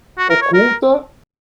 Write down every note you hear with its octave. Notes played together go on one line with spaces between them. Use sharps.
F#4
A#4
C#5
A#4